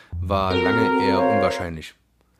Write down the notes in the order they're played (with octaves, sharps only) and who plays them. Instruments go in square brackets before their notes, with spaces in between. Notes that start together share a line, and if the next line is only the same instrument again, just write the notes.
[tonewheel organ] F2
[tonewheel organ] C4 F#4 A4 [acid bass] A#4
[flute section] C5 C#5 F5